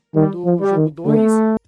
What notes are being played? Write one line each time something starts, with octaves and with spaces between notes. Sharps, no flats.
D#3 G3
F3
G3
D#3
D3 A3